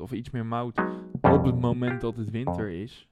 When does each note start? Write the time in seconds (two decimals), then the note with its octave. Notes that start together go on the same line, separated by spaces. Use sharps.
0.78 F#3 G#3 B3 D#4
1.24 C2 F2 B2 G3 C#4 A4
1.87 F4 G4
2.47 F2